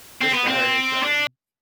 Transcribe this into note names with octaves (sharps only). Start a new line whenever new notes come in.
C4
B3
C4
D4